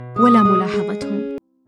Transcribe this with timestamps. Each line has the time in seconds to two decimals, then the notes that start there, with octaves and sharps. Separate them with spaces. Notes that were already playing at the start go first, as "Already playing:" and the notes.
Already playing: B2
0.16 G#3 D#6
0.45 G#3
0.74 G#4
1.02 C#4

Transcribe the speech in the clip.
ولا ملاحظتهم.